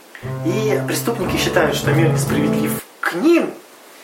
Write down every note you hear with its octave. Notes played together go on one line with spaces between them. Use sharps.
C3
C#2 D3 A3 B3
A#2 C#3 E3
D2 C3 E3 A3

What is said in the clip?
И преступники считают, что мир несправедлив к ним,